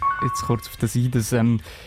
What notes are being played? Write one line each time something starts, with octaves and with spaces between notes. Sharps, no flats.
C#6
F#6
C#6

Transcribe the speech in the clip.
jetzt kurz auf das ein, dass ähm,